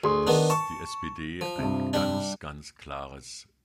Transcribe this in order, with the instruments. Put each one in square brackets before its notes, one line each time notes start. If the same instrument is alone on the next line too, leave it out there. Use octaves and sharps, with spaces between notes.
[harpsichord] D2 [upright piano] G#4 C6
[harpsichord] D#3 B3 D4
[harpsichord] A5 [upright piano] C#6
[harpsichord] F3
[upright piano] G2 C3
[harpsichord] G3 D4